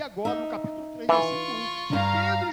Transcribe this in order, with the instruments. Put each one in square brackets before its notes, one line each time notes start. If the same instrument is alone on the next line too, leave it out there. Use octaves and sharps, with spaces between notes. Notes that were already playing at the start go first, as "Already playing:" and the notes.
[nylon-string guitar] D#4 E5
[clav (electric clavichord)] E3 [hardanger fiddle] F4 C#6
[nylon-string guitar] G2 [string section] F5 A#5